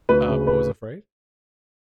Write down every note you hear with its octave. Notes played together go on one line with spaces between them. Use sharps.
D2 B4
C#3
B4